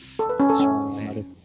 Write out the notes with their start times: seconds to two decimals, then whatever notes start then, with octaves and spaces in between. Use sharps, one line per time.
0.19 A4
0.29 B4
0.40 C#4
0.50 A4
0.60 C#4